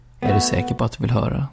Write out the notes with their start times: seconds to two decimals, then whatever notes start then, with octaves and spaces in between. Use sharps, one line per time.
0.23 B3
0.26 A3
0.29 F#4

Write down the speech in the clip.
Är du säker på att du vill höra?